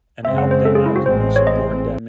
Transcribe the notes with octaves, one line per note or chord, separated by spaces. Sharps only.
F#2 C#3 G#3 C4 E5
F#5
C5
A4
G#4
E4
F#4
A1 A2 G#3 C4 C5
C#5
D#5